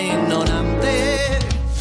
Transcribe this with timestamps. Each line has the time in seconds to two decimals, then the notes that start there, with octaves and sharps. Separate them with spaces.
0.09 A2 F3 G#3 D#4
0.77 E3 A3 C#4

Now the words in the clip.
ignorante.